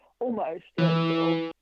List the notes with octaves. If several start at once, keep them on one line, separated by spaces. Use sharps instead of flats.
E3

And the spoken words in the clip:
almost at sort of